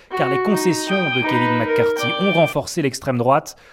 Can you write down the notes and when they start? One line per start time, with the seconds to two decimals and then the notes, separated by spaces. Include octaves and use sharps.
0.11 F#4
0.52 D#4
0.89 G5 D#6
1.22 D#4 B4
1.67 A#4
1.98 D5 G5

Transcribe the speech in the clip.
car les concessions de Kevin McCarthy ont renforcé l'extrême droite.